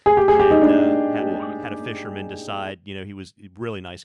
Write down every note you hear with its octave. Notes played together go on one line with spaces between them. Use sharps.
G#4
G4
G#4
G4
D#4
D4